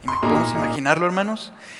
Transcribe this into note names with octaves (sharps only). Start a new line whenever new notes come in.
C6
A#2 A#3 D#4 A#5
A#2 A#3 D#4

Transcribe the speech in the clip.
¿Podemos imaginarlo, hermanos?